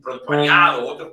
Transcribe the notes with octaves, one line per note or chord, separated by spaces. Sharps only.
D3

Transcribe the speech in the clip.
prontuariado, otros